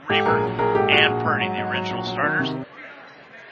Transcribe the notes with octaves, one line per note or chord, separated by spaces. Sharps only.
G#2 G4 A4
A#1 G#4 A#4
F#3
A#1 G#4 A#4
G#2 G4 A4
A#1 F#4 G#4
A#1
G#2
F#3
G#2
F#3
A#1
F#3
D#3
C3